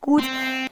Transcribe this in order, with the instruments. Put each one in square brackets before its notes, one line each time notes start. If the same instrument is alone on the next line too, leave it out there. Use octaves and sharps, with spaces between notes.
[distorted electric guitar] C4